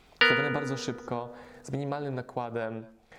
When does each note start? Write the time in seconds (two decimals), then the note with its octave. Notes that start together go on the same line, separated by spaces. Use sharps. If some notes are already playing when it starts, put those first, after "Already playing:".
0.21 B3 A#4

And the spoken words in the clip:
stawiane bardzo szybko, z minimalnym nakładem.